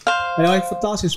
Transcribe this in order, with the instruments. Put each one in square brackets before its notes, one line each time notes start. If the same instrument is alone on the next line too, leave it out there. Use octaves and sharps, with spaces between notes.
[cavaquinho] C5 F5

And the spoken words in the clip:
dat was echt fantastisch.